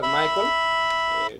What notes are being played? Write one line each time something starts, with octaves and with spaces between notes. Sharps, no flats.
E5 B5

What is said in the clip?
de Michael. Eh,